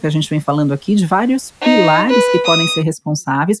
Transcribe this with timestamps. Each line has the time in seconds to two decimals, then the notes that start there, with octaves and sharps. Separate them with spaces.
1.62 D#4
2.10 B4
2.45 D#6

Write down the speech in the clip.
que a gente vem falando aqui de vários pilares que podem ser responsáveis